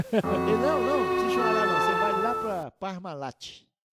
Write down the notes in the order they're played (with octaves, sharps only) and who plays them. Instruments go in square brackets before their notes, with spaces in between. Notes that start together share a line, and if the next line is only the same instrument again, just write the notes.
[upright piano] F2 [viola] F#4
[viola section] F3 A5 [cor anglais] A4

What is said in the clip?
Ele, não, não, não precisa chorar não, você vai lá pra Parmalat,